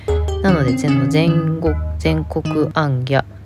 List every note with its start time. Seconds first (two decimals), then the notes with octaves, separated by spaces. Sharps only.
0.08 D#2 G#4
0.28 G4
0.48 D#3 C#4
0.68 C4
0.88 D#3 C#4
1.27 D#3
1.66 D#2
2.06 D#2
2.45 D#3 D#4